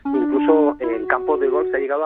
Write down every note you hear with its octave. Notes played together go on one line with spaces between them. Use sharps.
C#4
D4
E4
F#4